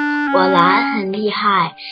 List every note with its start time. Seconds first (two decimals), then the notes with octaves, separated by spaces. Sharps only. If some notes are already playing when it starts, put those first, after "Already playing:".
Already playing: D4
0.28 C#4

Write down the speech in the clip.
果然很厉害，